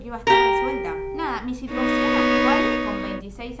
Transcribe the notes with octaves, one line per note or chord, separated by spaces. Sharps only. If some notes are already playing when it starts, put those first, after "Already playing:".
G4 A#4
B3 D#4 C#5